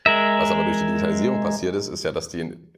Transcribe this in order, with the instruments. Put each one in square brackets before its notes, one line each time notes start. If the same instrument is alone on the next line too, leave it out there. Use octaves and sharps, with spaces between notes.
[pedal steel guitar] G#3 A#4 E5